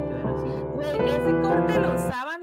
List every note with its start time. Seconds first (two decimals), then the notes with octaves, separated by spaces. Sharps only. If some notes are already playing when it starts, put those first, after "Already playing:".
Already playing: D2 C3 E3 D4 D5
0.24 D2 C3 E3
0.94 A4
0.99 D2 C3 E3 B3 B4
1.25 E3 E4
1.50 F3 F4
1.75 D2 C3 E3 F3 F4